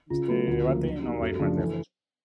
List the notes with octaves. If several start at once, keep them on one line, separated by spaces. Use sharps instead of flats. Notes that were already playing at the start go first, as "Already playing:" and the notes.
C#3 F4
F#3 A3 F#4
D2 F4
C#3 F3 A#3
F#3 F#4
A#3 D#4 G4
F#2 A4
G4
C#3 F3 A3 D4 G#4
E3 A4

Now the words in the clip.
Este debate no va a ir más lejos.